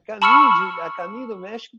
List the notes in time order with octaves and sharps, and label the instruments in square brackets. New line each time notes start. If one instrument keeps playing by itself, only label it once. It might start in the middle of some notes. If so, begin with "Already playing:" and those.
[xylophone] A5 B5 C#6 E6 F6 C#7